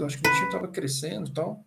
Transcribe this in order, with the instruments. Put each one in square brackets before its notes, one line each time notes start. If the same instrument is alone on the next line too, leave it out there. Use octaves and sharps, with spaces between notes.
[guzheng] B4